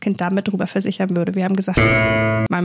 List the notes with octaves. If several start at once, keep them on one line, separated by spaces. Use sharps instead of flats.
A2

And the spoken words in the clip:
Kind damit drüber versichern würde. Wir haben gesagt, mein